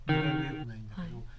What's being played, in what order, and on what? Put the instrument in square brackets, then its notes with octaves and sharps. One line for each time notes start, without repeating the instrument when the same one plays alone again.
[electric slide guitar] D#3